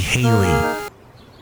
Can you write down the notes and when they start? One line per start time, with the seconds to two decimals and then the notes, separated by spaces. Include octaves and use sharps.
0.23 A#3 F6
0.43 G#4
0.52 F6
0.63 D#4